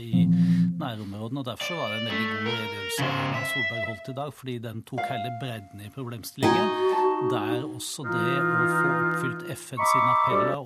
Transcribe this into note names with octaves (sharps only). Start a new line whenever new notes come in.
A#2 E3 F3 C4
D5
A3
A#4
C#3 C5
E5
F5
D#4 F#4 G#5
A5
E3 D#4 F4
D#5 E5 A#5 B5 C#6 D6
D2 G3 G4 A4 D5 D6